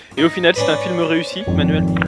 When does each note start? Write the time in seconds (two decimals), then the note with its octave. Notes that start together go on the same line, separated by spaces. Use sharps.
0.18 D#4
0.56 C#4 D4 B4
1.46 G#1 F2